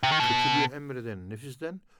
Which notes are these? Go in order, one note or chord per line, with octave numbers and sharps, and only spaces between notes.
C3
D#3
B2